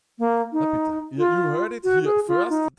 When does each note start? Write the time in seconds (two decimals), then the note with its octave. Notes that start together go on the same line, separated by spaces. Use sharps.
0.19 A#3
0.52 D#4
1.18 F4
1.84 F#4
2.05 G#4
2.28 F4
2.50 D#4